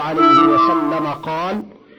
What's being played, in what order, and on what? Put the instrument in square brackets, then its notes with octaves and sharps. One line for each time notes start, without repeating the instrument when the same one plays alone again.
[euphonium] E4 [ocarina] E6
[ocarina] D6
C6